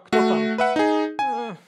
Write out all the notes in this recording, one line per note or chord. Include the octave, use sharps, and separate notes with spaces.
A3 F#4
B4 E5 F#5
D#4 G#4
G#5